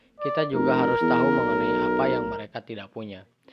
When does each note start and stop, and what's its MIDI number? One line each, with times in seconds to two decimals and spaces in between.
0.20 0.48 74
0.54 0.88 29
0.54 2.41 70
1.01 1.39 40
1.39 2.30 35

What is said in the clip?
kita juga harus tahu mengenai apa yang mereka tidak punya.